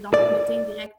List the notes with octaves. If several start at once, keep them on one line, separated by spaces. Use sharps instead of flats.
D5